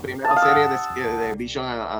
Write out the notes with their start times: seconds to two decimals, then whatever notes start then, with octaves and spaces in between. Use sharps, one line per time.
0.25 A5
0.30 D#6
0.36 F5
0.42 E6
0.48 F#5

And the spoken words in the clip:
primera serie de, de Vision a,